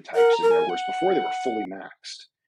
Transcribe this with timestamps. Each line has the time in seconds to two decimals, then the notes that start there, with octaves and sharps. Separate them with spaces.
0.15 A#4 F#5
0.33 A#5
0.42 A#4
0.51 G#5
0.69 F#5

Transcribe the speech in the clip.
types in there, whereas before they were fully maxed.